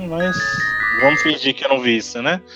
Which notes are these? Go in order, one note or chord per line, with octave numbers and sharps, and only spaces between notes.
D#6 F#6 G#6
A6
A#6
D6 F#6 B6
C7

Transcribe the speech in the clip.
Mas vamos fingir que eu não vi isso, né?